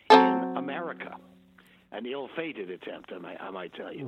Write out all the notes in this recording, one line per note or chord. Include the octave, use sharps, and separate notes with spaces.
F#3 C4 A4